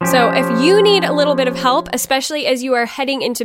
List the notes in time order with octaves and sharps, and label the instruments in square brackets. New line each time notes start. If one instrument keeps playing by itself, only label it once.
[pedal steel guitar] F3 C#4 G4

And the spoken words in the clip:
So if you need a little bit of help, especially as you are heading into